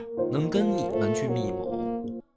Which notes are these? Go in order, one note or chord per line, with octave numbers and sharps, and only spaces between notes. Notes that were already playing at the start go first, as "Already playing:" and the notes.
Already playing: A#3
D#3 F4 C5
F3 A#3
A3 F4 C5
F#3 A#3
A#3 F4 C5
A#3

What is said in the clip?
能跟你们去密谋？